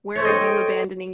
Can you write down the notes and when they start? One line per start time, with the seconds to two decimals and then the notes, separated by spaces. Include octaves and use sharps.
0.16 C#5
0.19 C5
0.22 A4
0.25 D#5
0.28 G5